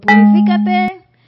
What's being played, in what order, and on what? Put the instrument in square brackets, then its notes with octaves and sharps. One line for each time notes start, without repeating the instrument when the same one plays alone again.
[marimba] G#3